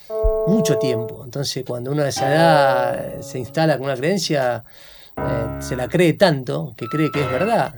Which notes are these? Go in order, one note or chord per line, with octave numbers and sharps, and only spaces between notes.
A3
C#3 E4 G4
C#2
E6
F#1 C#2 C7
E7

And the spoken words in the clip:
mucho tiempo. Entonces, cuando uno a esa edad se instala con una creencia, eh, se la cree tanto que cree que es verdad.